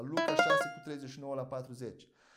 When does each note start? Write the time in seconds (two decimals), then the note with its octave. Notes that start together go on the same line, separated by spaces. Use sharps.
0.17 E4
0.28 D#4
0.39 F5
0.50 C#5
0.61 F5